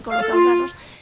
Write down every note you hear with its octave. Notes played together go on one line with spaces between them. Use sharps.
F5
A4
F4